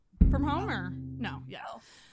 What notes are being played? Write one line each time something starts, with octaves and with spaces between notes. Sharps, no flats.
E2 C3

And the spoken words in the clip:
from home or no? Yeah,